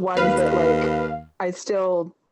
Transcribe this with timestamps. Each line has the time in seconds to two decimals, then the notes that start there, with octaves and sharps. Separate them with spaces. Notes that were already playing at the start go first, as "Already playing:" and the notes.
0.17 D#2 B4 F5